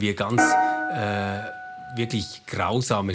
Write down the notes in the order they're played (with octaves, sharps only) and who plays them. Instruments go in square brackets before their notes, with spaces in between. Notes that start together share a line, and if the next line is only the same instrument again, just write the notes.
[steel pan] D#4 [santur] F#5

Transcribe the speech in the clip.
wir ganz äh, wirklich grausame,